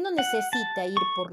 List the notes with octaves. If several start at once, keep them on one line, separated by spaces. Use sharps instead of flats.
F#5
A5
C#6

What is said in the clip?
no necesita ir por